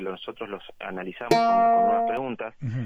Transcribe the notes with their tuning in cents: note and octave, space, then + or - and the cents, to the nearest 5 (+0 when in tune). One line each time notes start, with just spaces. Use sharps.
A#3 -15 A#4 -20